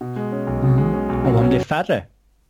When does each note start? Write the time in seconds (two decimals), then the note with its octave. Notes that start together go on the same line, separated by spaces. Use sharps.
0.01 B2
0.16 G#3
0.32 C#4
0.47 B1
0.63 B2
0.78 G#3
0.93 C#4
1.09 B1
1.24 F#3
1.40 C#4